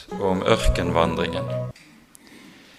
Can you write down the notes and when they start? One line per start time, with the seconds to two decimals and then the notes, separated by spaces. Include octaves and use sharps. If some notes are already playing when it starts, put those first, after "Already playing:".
0.12 F#3 G#4
0.24 A4
0.30 F#3
0.36 B4
0.49 B2 C#5
0.61 D#5
0.67 B2
0.74 C#5
0.86 F#3 A4
0.98 B4
1.04 F#3
1.11 B4
1.23 B2 B4
1.36 C#5
1.42 B2
1.48 D#5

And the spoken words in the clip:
og om ørkenvandringen.